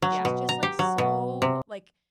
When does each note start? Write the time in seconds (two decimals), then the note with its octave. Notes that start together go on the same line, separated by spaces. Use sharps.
0.02 F#3
0.25 B2
0.49 A#5
0.63 G4
0.79 F#3
0.98 B2
1.42 C3